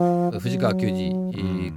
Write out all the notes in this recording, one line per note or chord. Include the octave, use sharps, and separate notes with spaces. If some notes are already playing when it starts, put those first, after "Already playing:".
Already playing: F3
F3
F#3
F3
F#3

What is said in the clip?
藤川球児うん。